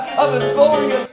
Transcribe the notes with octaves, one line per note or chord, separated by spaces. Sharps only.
F5 G5 A#5
C#3 D4
F4 G#4 A4 C5 C#5 E5
A2
A#2 G#3 C4 D4 G4 D#5
A#3 B3 G4 A4 A#4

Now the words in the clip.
of His glorious